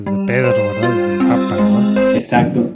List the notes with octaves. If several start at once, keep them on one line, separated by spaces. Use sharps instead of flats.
G3
C5
F4
C4
G#3
C5